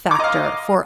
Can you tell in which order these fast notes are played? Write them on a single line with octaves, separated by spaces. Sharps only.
D6 A#5 D#5 F5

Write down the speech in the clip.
factor for